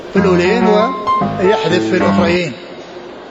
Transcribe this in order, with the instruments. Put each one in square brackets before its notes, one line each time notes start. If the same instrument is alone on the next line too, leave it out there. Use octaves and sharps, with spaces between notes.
[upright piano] F2
F#3
F#3
C6
C6
G#1
A4
A2
G2
F1